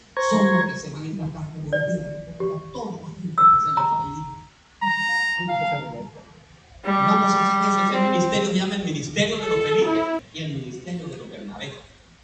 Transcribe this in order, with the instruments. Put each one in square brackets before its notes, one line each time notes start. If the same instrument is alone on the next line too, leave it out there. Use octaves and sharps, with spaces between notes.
[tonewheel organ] C5 A#5 C#6 G#6
[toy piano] D5
G4
E6
A#5
[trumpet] A#5
F5
[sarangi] G3
C4
[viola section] A4
E4